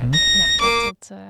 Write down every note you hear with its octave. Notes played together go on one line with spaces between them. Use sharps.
A#6
A#3 D6